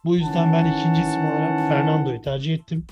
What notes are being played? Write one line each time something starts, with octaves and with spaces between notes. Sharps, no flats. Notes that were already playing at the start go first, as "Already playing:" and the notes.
D#3 E3 C#4 F#5 A5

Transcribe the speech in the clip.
Bu yüzden ben ikinci isim olarak Fernando'yu tercih ettim.